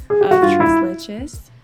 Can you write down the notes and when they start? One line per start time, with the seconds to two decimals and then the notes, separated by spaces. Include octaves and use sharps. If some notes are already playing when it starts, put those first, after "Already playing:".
0.10 G#4
0.21 G4
0.31 F#4
0.42 G2 F4
0.60 E4